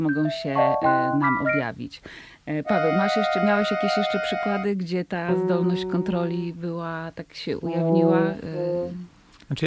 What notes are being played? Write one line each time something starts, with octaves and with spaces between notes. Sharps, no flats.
G6
E5
D5 D#5 F5 F#5 A5 C#6
E4 D#5 G5 C6 F#6
B5 D6 F6 B6
D#5 F6 A#6 C7 D7
D#5 F5 F#5
F#3
E3
F3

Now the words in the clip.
mogą się e, nam objawić. Paweł, masz jeszcze, miałeś jakieś jeszcze przykłady, gdzie ta zdolność kontroli była, tak się ujawniła? Znaczy